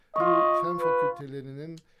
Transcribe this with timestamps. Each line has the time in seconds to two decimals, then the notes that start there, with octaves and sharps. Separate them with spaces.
0.16 F4 D#5 C#6
0.80 B4